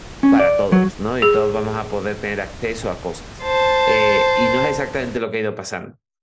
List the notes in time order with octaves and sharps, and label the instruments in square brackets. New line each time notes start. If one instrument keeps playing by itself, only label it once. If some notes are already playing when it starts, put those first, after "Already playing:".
[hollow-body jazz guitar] C#4
D5
F#3
[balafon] G#4
[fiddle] C5 A5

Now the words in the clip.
para todos, ¿no? Y todos vamos a poder tener acceso a cosas. Eh, y no es exactamente lo que ha ido pasando,